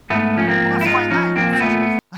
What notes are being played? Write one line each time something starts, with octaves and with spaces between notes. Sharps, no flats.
G#2 A3 B3
F3 C#4
A#3 C4
G#2
E4
G#3 D#4 F4
F3 C#4 D#4
A#2 A#3 C4
C4
A#2 A3 B3